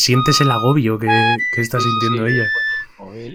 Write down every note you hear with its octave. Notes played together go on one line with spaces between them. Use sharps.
D#6
G#5
B6
D#6
A6